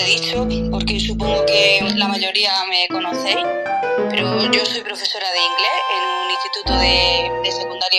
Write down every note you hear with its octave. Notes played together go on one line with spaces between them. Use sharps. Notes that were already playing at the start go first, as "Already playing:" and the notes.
E3
A1 A2
D3 E3
G#3 A#3
E4
C4
F4
D5
G5
B4
G#3
B2
A3
B3
C5 G5 A5 C6
A1 A#2 C4 B4 D#5 G5 A#5